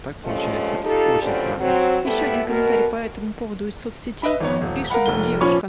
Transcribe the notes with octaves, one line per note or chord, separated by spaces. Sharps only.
G2 A#2 F3 G#3 A3 C#4
D#4 F4 G4 A4
F#2 A#2 D3 G3 C4 C#4
F#3 C4
G3 A3 B3 E4 A4
B2 A#4
B4 D#5 E5 B5
G#1 F2 B3 C#5
D#1
A#4 F5 F#5 B5
F1 F2 A3 G7
A#2 F3 C#4 C#5 B5 C#6